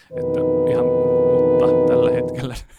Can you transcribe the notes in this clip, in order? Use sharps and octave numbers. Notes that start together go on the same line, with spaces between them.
F2 B2 D#3 E3 D#4 B4